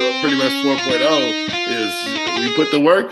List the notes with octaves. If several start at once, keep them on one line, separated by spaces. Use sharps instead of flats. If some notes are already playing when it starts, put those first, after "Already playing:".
Already playing: C4
C#4
F4
D#4
D#4
F4
C#4
D#4
F4
G4
G#4